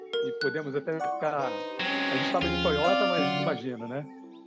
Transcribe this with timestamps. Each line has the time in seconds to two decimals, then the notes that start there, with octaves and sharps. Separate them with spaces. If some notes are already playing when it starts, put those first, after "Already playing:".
0.13 A#4
0.41 F#6
1.00 D5 F#5 C#6
1.39 D#4 B4 C5
1.80 F#3 G#3 C4 C#4
2.42 D#2 F3 F4 G#4
2.84 C4 C5 D5 F5
3.18 D3 F#3 C#4 F#5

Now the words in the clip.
e podemos até ficar. A gente estava de Toyota, mas imagina, né?